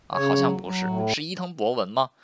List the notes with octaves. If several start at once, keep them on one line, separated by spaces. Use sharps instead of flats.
C#3 C#5
F#3
F#3
A2